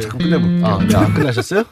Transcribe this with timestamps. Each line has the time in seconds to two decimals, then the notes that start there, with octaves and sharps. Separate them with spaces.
0.20 F3
0.80 F#3 A3
0.96 G#2 E3 F#3 G#3